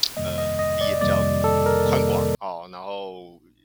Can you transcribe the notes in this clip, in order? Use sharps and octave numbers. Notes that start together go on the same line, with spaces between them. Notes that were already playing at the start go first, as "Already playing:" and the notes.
F2 C3 D#3 G3 A#3 D#5
D#5
D#5
D5
F2 C3 D#3 G3 A#3 D5
A4
A#4
F2 C3 D#3 G3 A#3